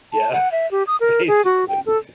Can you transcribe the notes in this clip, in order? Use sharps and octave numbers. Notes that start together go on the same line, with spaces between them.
A5
F#5
E5
G4
D#6
A#4
G#4
F#4
G5
A4